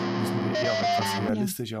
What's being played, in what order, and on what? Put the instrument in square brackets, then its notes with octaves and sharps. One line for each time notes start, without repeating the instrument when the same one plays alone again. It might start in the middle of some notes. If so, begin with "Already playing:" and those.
Already playing: [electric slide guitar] A#2 G3 C4 F4
D#5
G#2 D#3 G3 E5
F5
A5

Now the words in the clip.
müssen wir eher auch etwas realistischer ja.